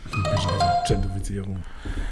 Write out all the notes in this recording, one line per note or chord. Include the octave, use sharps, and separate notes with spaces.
D#6
D#5
B5
C5
F5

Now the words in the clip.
Bist also Gentrifizierung.